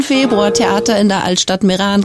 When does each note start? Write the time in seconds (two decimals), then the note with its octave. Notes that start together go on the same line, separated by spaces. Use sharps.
0.14 G#3
0.23 F3
0.31 A#2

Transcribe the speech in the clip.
Februar Theater in der Altstadt Meran.